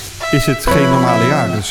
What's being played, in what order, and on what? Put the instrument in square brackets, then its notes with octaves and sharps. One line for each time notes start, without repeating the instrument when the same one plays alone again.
[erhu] E5
[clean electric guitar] C3 F3 [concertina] E4 [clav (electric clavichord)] B4 C#5 [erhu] B5
[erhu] E5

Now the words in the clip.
is het geen normale Yaris.